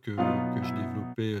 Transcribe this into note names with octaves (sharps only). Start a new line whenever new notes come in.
B2 F#3 B3 D#4 F4 F5
E4 E5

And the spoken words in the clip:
que, que je développais